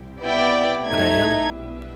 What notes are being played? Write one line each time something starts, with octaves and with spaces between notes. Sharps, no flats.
B3 E4 D5 G5
A3 D#4 G#6